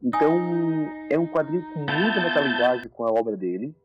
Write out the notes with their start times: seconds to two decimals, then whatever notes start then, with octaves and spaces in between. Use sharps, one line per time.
0.13 D#4 G#5 D#6
1.88 B3 E4 F4 A5 G6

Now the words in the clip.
Então é um quadrinho com muita metalinguagem com a obra dele.